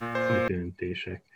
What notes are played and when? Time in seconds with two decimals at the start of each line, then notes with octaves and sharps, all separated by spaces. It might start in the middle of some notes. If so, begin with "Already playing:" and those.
Already playing: A#2
0.15 C5
0.30 A#2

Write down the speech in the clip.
a döntések.